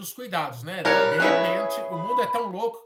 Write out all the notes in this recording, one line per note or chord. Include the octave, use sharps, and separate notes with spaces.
G3 A#4 C#5 F#6
C#4 E4 G#4 B4
B5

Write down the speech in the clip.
os cuidados, né? De é. repente, o mundo é tão louco